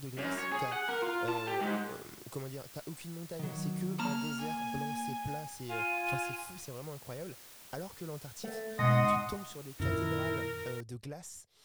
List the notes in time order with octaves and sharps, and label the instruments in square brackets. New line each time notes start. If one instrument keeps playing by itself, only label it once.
[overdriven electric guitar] F#2
C#5
G#4
F#5
A#4
F4
A5
G4
G#2
[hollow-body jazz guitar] D#3 F#3
[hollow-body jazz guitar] A#3 A5 A#5 [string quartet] F6
[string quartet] G#5
[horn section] F4 [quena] G#5
[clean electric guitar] A3
[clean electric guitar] G#2 [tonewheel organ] B2 A#6 [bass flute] D#5 [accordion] F#5 C6 D#6
[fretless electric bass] F#2 A#2 D#3 [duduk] E4 [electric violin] A#4